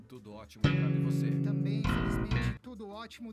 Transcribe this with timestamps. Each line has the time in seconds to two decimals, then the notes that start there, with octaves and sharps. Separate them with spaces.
0.64 C#3 E3 F#3
1.84 E1 A1
2.31 B1 A#2